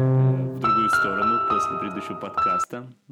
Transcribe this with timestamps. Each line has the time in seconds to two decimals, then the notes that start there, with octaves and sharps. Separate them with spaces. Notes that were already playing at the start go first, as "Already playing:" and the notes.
Already playing: C3 G#6
0.64 E6
0.93 F6
1.22 E6
1.50 D#6
2.37 E6